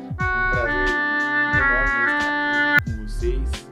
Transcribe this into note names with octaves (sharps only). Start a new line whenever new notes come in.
F#4
D4
C#4
D4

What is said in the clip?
É um prazer enorme né, estar aqui com vocês